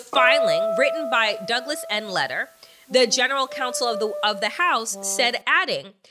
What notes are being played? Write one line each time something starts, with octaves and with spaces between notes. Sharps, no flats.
E5 D#6
C4
D5
G3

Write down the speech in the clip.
filing written by Douglas N. Letter, the general counsel of the of the House said adding,